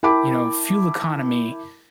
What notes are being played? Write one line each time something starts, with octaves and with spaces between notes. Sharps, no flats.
E4 A#4 G5 A5 B5 D6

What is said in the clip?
you know fuel economy